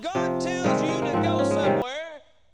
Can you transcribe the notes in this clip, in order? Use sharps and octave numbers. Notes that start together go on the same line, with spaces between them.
C3 F3
C3 D#3 G3 G#3
G#3
A#3
G#2 F3 C4
C4
C#4
G#3
C3 D#3 G3